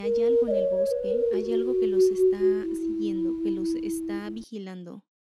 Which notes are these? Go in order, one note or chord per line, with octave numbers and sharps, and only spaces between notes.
A#4
D#5
C#5
B4
A#4
F#4
F#4
E4